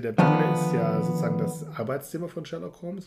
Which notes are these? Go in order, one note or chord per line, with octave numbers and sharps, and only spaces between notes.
D3 D#3 F3 B3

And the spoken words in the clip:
Der Bühne ist ja sozusagen das Arbeitszimmer von Sherlock Holmes.